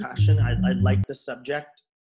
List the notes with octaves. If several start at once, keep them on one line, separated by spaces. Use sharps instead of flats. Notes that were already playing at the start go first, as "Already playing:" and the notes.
G#2
A1
F#3
G2